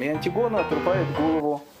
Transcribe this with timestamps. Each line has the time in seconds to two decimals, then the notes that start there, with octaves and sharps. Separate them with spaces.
0.15 C#2 G5
0.56 E2 A#4 D#7
0.71 B3 G4 A#4 G#5
0.94 C#3
1.14 E2 C4 B5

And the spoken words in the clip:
И Антигону отрубает голову